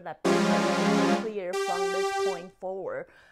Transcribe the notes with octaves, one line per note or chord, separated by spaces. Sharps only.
F3 G3 G#3 C#4 F4
G4